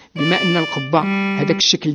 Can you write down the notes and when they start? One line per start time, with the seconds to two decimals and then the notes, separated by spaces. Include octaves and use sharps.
0.19 D5
0.99 G3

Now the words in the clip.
بما أن القبة هذاك الشكل